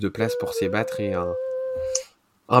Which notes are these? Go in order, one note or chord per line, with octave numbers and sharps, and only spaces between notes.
A#4
B4
A#4
B4
C5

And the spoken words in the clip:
de place pour s'ébattre et un, un